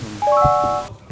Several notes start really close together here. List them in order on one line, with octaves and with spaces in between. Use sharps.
G#5 D5 C#6 E6 F#5